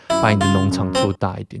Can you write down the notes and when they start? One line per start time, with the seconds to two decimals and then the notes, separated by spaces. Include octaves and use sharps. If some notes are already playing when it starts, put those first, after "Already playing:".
0.10 F#2 E4
0.40 C#3 F4
0.71 F#2
0.95 C4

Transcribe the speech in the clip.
把你的农场做大一点？